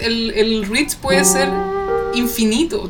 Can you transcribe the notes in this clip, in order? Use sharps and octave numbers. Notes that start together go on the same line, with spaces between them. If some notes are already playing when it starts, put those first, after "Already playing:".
F#3 G4
A#4